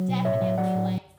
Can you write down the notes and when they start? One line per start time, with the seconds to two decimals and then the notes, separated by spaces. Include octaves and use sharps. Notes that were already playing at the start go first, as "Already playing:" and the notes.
Already playing: F#3
0.08 B2
0.25 A2 C#5 E5
0.41 F#3
0.58 F#3 D5 F#5
0.75 A2